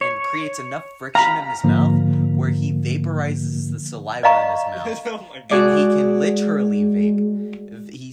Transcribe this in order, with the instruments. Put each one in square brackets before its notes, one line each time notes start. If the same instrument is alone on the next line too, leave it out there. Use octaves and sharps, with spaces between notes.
[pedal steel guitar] C#5
[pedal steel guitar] F5 B5 [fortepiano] A#5
[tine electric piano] G#2 D3 F3 A#3
[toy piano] D5 D#5 F5 A#5 C#6
[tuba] G#3 [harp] F#4 G#4 D5